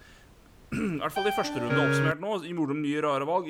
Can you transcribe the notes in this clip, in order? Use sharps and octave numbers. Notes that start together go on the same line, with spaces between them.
G5
D4
C#3 A#4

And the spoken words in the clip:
I hvert fall i første runde oppsummert nå, gjorde de nye rare valg?